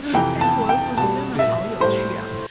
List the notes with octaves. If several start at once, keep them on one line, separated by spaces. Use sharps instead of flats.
F2 C3 E3 G5
A5
G5
B2 G3 A5
E5
A2 G3 C5